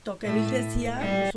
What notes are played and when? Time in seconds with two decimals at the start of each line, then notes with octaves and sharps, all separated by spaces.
0.24 A2 A3
1.00 G3